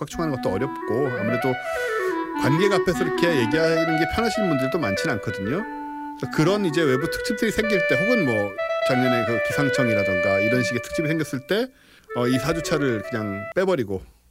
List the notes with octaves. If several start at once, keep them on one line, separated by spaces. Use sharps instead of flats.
B3
B3
E4
F#4
B4
D5
E5
F#5
F#5
E5
B4
A4
F#4
E4
D4
E4
F#4
F#4
B3
F#4
E4
B3
D4
B4
E5
E5
F#5
E5
D5
B4
B4
A4
D4
B3
D4
B3
D4
F#4
A4
B4
B4
D5
E5
E5
E5
F#5
E5
D5
B4
D5
D5
A4
E5
D5
F#4
D5
E5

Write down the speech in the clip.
확충하는 것도 어렵고 아무래도 관객 앞에서 이렇게 얘기하는 게 편하신 분들도 많지는 않거든요. 그런 이제 외부 특집들이 생길 때 혹은 뭐 작년에 그 기상청이라던가 이런 식의 특집이 생겼을 때 어, 이 사주차를 그냥 빼버리고